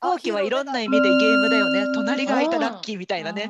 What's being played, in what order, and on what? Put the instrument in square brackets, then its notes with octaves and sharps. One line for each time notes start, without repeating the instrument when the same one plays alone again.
[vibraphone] C4 D5 [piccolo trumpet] F6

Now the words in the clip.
飛行機はいろんな意意味でゲームだよね。隣が空いたラッキーみたいなね。